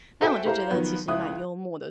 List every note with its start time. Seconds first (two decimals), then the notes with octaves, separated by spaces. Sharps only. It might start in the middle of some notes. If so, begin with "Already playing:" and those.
0.21 F#4 A4 C5 E5 G5 G#5
0.45 E4 G4 A4 C5 F5 A#5
0.70 D#3 F3 F#3 B3
1.08 C#2 E4 D#6 F#6